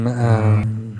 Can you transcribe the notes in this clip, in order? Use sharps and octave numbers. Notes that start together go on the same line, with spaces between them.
G#2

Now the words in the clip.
eh,